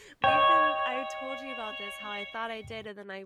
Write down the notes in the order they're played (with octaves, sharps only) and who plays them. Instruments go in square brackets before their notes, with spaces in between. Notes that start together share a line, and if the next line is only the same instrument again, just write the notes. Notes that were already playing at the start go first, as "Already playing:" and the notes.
[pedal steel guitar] C#5 [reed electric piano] D#5 G5